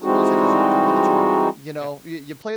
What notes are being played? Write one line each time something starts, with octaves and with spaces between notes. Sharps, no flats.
E3 G3 G#3 C4 D#4 F#4